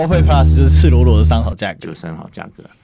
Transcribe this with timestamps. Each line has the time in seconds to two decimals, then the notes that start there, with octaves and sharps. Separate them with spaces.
0.12 D#2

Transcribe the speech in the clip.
OPEC Plus 就是赤裸裸的商讨价格，就商讨价格。